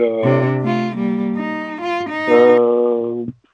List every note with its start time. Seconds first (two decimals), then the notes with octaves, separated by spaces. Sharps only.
0.23 C3 D4
0.61 A3 F4
0.96 G3 A#3
1.36 D#4
1.82 F4
2.10 D#4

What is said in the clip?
euh, euh,